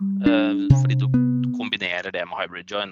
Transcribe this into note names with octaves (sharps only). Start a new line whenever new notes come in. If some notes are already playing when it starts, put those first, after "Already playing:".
Already playing: G3
D4
C3
B3